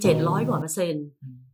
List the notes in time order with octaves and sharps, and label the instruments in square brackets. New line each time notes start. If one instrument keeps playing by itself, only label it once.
[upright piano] B2 D#3